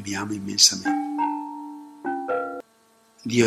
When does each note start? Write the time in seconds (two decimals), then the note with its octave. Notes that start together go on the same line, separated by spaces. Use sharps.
0.85 D4 G5
1.18 A5 A#5
2.05 C#4 F4
2.28 A#4 B4 D#5 F5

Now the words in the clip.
mi ama immensamente. Dio